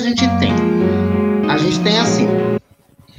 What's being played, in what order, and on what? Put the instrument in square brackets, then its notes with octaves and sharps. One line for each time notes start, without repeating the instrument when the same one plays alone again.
[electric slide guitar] F#2 [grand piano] A#3
[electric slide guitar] F3 [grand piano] G#3
[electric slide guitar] F#2 [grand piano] F#3
[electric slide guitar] G#3
D#4
F3
[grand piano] G#3
[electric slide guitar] A#2 [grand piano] F#3
[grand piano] F#3
[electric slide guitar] G#3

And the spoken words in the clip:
gente tem? A gente tem assim,